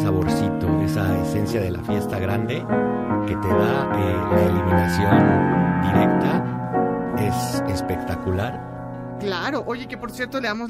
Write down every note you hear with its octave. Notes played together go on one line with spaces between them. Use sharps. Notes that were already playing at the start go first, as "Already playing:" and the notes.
Already playing: D#3
A#3 C#4
D#3
A#3 C#4
A#2
G#3 B3
A#2
G#3 B3
G#2
F3 G#3
G#2
F3 G#3
F2
C#3 F#3 A#3 D#4
F2
C#3 F#3 A#3 D#4
B2
A#3 C#4 F#4 A#4
B2
C#4